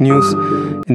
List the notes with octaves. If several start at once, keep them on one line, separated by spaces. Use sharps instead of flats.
G2 D#6
D3
D3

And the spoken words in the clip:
News. In